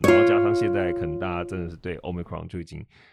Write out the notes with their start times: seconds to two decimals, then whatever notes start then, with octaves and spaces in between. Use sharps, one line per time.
0.04 F4 C#5